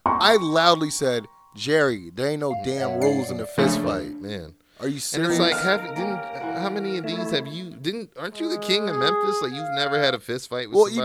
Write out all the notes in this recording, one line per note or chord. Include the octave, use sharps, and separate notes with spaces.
G5 A#5 C6 C#6
F5
C#5 E5 F#5
D5 C7
C#3 F3 A3 D4
D#3 F3 B3
A4 A#4 F5
A#3 C#4 G4
E3 F#4
A3 E4
G#3
G#4
F5